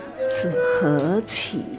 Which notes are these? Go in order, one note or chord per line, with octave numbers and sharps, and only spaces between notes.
C5
B4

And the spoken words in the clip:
是何其